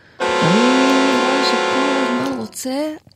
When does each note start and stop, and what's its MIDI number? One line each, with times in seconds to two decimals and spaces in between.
0.21 2.54 54
0.21 2.54 57
0.21 2.54 59
0.21 2.54 60
0.21 2.54 64
0.21 2.54 65